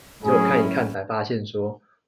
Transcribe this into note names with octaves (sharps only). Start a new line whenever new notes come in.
A2 F#3 C#4 E4 G#4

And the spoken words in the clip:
结果看一看才发现说，